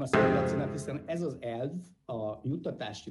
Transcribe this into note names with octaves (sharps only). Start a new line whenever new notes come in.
F2 G#2 C3